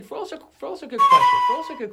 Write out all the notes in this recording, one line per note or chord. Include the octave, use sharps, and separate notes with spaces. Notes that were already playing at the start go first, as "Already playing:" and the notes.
C#6
C6
B5